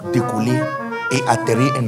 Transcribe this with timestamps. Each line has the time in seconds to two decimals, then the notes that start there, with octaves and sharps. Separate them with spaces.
0.03 F3
0.18 B3
0.34 C#3
0.48 D#4
0.61 C#5
0.79 A#3
0.91 A#4
1.09 B4
1.28 E4
1.44 A#3
1.57 D5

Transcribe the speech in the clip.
décoller et atterrir un